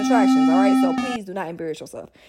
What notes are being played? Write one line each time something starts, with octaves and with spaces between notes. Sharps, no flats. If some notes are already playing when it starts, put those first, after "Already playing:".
Already playing: C4
B3